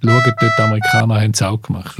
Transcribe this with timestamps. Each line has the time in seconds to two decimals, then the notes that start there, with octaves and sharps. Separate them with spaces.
0.08 E5
0.39 E5
0.83 F#5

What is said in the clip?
Schauen, dort die Amerikaner haben es auch gemacht.